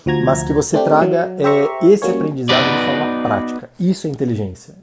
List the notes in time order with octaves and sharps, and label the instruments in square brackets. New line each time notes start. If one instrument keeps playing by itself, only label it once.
[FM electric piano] D2 F3 F#4 A#5 G#6
A3 C4 D4 G4
F#3
G4 C5 E5 A#5 C#6
F#3 G3 A#3 C#4 C#5
[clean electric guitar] B3 D#4 F#4 B4 D5